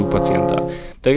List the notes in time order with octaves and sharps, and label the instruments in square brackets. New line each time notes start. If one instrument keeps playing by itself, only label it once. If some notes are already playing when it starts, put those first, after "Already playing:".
Already playing: [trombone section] C#3 F3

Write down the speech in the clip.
u pacjenta. Tak